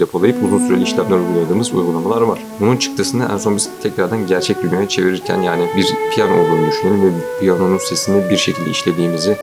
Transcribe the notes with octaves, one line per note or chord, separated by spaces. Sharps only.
B3
A3
B3
A3
C#4
A3
F#4
G#4
A4
B4
C#5
D5
C#5
D5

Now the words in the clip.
depolayıp uzun süreli işlemler uyguladığımız uygulamalar var. Bunun çıktısını en son biz tekrardan gerçek dünyaya çevirirken yani bir piyano olduğunu düşünelim ve bu piyanonun sesini bir şekilde işlediğimizi,